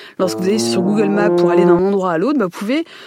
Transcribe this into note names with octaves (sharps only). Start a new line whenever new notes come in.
A2
A#2
D#3
F3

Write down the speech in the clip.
lorsque vous allez sur Google Maps pour aller d'un endroit à l'autre, bah, vous pouvez